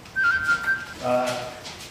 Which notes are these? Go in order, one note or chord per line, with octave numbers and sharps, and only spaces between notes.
G6
F6
G6
F6
G6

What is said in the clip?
Uh,